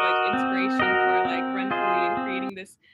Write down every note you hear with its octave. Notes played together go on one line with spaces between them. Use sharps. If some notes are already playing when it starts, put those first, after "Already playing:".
Already playing: F#4 A#4 D#5
C4
F#4 A#4 D#5
C4
F4 G#4 C5 D#5
C4